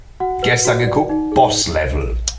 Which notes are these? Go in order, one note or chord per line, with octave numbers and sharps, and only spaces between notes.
F#4 F#5
B4
F#4
D5
D#4
G#4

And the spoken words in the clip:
Gestern geguckt, Boss Level.